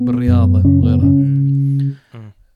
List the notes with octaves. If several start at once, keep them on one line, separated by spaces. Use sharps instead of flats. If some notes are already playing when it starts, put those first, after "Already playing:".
Already playing: B3
F#2
C#3 C#4
B3
C#3 C#4